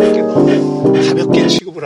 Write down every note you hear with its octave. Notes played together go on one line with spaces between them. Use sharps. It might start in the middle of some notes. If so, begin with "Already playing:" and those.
Already playing: G3 A#3 D#4 G#4 C#5
D3 G3 C4 F4
C3 D#3 G3
D3 F3 G#3 B3 E4